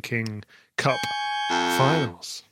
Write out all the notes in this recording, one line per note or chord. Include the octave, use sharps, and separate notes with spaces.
G#5 C#6 G6
F2